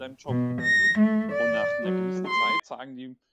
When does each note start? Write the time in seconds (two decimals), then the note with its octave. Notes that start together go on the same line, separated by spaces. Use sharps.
0.29 B2
0.60 A#6
0.99 A3
1.31 D5
1.83 F#3
2.26 C6